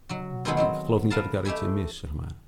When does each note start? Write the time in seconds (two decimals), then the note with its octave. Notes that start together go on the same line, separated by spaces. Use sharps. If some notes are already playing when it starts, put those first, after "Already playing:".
0.09 F#3 F#4
0.45 B2 D#3 G#3 B3 C4 G#4
0.57 F#3 C4 F#4
1.10 A#4 B4 F5 F#5 A5 A#5
1.45 A3 G4 E5 G#5 B5